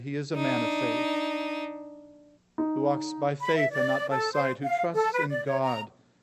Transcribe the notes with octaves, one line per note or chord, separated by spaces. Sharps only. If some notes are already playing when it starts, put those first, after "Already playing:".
D4 D#4
D#4
B5
E5
D5
A4
C5
F5
A4
B4
D5
C#5
A#5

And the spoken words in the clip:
he is a man of faith, who walks by faith and not by sight, who trusts in God,